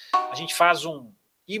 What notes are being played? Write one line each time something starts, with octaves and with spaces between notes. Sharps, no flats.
D#4 F#4 G4 C#6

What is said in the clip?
A gente faz um. E